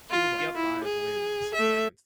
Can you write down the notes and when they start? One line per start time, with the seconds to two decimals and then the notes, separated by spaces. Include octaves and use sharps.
0.11 F4
0.55 E4
0.84 G#4
1.54 A3 E5